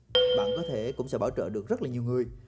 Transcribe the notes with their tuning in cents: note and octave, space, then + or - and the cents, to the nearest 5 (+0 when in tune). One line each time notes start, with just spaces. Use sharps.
B4 +20